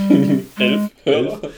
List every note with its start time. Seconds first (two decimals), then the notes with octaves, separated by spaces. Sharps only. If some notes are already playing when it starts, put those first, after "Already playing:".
Already playing: G3
0.57 G#3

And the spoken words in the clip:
elf Hörer.